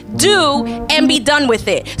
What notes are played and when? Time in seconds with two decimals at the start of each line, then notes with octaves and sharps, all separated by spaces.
0.13 A#2
0.55 A#3
0.97 C4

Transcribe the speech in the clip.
do and be done with it.